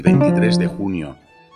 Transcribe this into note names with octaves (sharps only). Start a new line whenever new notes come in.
F#3
C#3
D4
F3